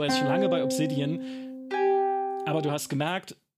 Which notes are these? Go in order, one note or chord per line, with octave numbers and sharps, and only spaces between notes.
C4
G4 G#5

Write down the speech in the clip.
er ist schon lange bei Obsidian. Aber du hast gemerkt,